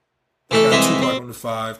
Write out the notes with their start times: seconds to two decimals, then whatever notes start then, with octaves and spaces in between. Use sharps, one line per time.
0.51 E3 A3 A4
0.71 C2 E3 G#3 D#5 E5
1.02 C4